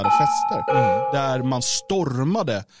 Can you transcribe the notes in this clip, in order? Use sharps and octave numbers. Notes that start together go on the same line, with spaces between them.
G#5 A5 E6
A#4 C5 G#5 D6